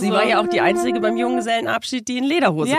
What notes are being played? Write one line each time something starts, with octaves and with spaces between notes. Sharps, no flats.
F#4
F4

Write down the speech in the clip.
Sie so. war ja auch die Einzige beim Junggesellenabschied, die in Lederhose ja.